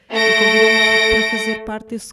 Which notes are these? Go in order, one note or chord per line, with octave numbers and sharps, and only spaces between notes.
A3 A4 A#6 D7